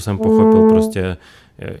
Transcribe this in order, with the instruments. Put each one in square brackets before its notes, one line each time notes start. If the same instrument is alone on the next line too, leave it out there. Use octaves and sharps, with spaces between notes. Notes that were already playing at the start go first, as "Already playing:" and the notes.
[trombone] A3